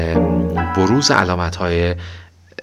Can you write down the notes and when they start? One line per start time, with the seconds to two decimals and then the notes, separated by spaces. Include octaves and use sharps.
0.14 F3 A#3 D4 G#4 A#4 C#5
0.56 F#5 G5 B5 E6 F#6 G#6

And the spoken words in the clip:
بروز علامت های